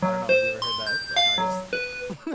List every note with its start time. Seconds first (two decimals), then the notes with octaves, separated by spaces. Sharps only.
0.03 F#3
0.29 C5
0.62 C6
0.87 G6
1.16 F5
1.38 F#3
1.73 B4